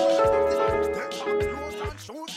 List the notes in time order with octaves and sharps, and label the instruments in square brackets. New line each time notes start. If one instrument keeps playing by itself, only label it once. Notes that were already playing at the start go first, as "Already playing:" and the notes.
Already playing: [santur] F#3 C#4 F#4 [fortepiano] E4
[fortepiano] A4
G#4
G#4
A4
G#4
G#4